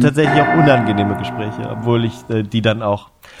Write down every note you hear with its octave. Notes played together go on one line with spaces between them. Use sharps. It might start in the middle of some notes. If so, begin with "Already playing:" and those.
B1 G4 F5 A6 C7